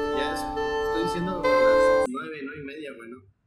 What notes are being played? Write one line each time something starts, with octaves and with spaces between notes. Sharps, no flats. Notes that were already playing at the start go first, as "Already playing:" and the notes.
Already playing: D4 A4
C4
A4
D4
D3 C5
E3
G3